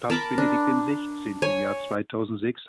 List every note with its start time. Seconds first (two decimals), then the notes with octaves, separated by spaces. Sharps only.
0.10 A#4 A5 B5 D6
0.38 D4
1.42 C#5 G#5